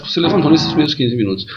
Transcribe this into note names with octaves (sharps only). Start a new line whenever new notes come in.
D#2 A2 C#3 E3 G3 G#3
E2 A2 C#3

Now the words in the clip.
que você levantou nesses primeiros 15 minutos.